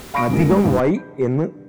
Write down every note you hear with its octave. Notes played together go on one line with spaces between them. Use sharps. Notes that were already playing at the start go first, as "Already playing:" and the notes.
F5 B5 C#6 A#6 D7
F2 D3 F3 G#3 A#3
G#3
G#1 E2 G2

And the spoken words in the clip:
അധികം വൈ എന്ന്